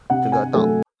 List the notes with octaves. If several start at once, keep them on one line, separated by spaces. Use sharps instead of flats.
C3 F#5
G#5
F#3 A3 A4